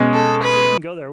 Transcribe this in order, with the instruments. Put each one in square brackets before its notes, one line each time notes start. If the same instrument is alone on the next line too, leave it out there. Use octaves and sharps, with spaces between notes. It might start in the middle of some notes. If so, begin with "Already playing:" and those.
Already playing: [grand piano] B2 G#3 C#4
[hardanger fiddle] A4
B4